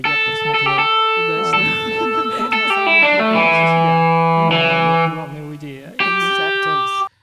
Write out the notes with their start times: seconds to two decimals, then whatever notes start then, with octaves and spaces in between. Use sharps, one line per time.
0.05 A4
0.54 A4
0.66 G4
0.79 A4
1.54 A4
2.53 A4
2.70 G4
2.87 E4
3.03 D4
3.19 A3
3.35 E3
4.51 E3
6.00 G4